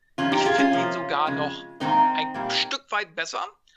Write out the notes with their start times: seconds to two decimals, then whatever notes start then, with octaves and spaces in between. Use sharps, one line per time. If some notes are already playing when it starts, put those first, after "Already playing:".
0.18 F2 D#3 G3 C#4 F4
0.32 D#4 G4
0.45 F4 G#4
0.58 C#4 F4
0.72 C3 F3 A#3
1.26 F2 C#3 G#3
1.80 G#2 D#3 G3 A#3 C4 D#4
2.34 A#2 G3 A#3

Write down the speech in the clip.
ich finde ihn sogar noch ein Stück weit besser.